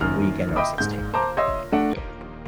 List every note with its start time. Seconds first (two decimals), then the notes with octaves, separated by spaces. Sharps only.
0.01 F#2 D#3 F6
0.56 D#5 E5 G5 B5 D6 D#6
0.78 G#2 G6
1.14 C5 A5 A#5 D6
1.37 C#5 D#5 E5 C6 E6 A#6
1.72 A3 D4 F#5